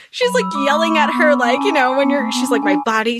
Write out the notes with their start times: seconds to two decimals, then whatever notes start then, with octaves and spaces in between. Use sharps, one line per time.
0.22 F#3 B5
0.41 E6
0.53 G#3 D6
0.68 A3 C#6
0.82 B5
0.91 C#6
0.98 B5
1.12 B3
1.42 B3 G#5
1.58 C#4 A5
1.73 A5
2.03 B3
2.18 A3
2.33 B3
2.47 C#4
2.63 D4 G#5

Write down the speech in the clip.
She's like yelling at her, like, you know, when you're, she's like, my body.